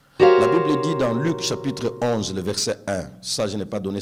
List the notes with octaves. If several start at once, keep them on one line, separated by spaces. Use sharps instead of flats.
F#4 G4 A#4 C5 C#5 F5